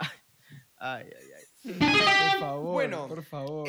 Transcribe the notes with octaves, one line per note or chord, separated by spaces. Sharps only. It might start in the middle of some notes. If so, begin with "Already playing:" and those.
D4
G#5
G#4
D#5
G4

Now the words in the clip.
Ay, ay, ay. Por favor, bueno, por favor.